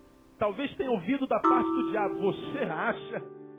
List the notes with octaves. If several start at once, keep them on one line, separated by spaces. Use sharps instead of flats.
E4 F#4 D6 E6